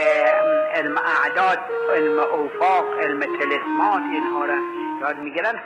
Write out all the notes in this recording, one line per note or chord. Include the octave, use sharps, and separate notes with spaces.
D#5
D5
D#5
B4
A#4
G#4
F4
F#4
D#4
D4
D#4
F4
F4
D#4
D4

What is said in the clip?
علم اعداد علم اوفاق علم تلسمات اینها را یاد می‌گیرن.